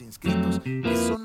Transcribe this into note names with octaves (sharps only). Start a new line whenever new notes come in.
F2 F#3 A3 C4
C3
F2 F3 A#3 D4 E4 B4